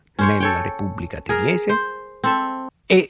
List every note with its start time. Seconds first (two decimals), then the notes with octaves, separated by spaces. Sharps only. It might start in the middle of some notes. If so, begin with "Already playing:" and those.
0.19 C#4 C5 C#5
0.40 A4 C#5 G5
1.29 G#4 A#4
1.69 C5
2.24 C4 A4 E5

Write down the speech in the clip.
nella Repubblica Ateniese? E